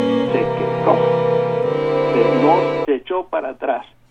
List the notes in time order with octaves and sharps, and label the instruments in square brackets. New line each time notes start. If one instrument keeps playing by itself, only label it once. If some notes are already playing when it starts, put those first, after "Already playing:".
Already playing: [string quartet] A#2 G3 A#3 C#4 [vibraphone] B4
[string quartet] C3 E3 G3 A#3
[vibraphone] B4
A#4
A4
[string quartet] D3 G3 C4 E4 [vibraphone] A#4
[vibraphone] C5
B4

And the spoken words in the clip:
se quebró, se, no se echó para atrás,